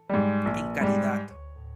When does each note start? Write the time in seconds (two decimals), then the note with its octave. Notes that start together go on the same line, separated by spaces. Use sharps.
0.09 G#2 G3
0.45 A#1
0.81 G#2 G3